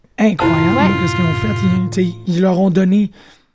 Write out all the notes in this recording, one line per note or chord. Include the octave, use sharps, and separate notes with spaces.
A1 F#2 C3 E4 F4 C5 A5